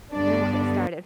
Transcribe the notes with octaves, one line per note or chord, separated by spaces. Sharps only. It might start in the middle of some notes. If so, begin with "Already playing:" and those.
G2 D3 G3 B3 D4 D5